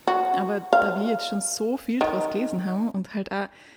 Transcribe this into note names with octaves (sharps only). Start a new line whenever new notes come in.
F#4
F5
D#3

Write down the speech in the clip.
Aber da wir jetzt schon so viel draus gelesen haben und halt auch